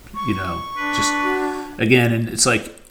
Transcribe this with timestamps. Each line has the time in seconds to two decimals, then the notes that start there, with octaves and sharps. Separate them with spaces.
0.15 C#6
0.77 D4 B4
1.24 F#4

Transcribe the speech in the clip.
you know, just again, and it's like